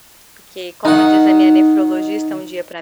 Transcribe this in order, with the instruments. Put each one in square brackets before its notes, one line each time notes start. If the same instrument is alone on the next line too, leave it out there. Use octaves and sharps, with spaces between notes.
[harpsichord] D#3 F#5 [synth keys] D#4